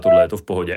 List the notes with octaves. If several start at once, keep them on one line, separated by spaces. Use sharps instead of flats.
E5